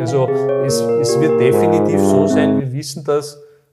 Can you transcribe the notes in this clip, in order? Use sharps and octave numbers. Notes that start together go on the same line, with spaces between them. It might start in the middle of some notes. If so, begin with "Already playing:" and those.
Already playing: E3
F5
C3 G#4
C#5
A#2 A#4
A#4
G4
A#4
G#2 F4
F4
G2 G#4
E5
G#2 C4